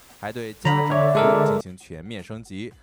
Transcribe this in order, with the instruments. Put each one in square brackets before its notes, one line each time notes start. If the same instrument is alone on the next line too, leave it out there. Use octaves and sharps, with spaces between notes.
[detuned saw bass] D3 [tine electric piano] A#5 B5
[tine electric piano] C#5 [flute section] D5 E5 D6
[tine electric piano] G#3 A4 A#4